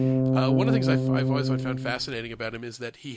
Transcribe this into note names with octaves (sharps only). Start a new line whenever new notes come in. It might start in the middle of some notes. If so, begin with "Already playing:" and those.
Already playing: C3